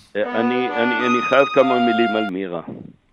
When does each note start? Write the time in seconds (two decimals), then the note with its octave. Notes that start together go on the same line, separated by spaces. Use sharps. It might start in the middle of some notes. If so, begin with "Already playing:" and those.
0.24 B3
0.70 D4
1.01 D#6
1.61 F5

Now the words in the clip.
אני, אני, אני חייב כמה מילים על מירה.